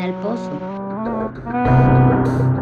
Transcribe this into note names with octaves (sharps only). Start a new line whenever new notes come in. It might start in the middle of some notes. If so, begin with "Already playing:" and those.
Already playing: F#3
F#3
G3
A3
A#3
A3
A#3
B3